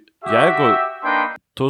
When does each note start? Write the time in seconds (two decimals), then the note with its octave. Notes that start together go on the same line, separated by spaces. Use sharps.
0.24 F#4 G4 E5
1.03 A#3 D4 D#4 B4 G5 C6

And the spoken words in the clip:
jeigu tu